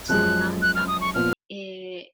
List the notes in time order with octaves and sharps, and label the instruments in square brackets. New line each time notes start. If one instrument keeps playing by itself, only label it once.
[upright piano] F#2 F3 G#3 [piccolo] F#6
[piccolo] F#6
F6
D#6
C#6
[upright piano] A#2 F3 B3 F4 [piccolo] F6